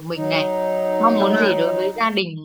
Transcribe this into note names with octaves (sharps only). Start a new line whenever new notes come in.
F#3 D#4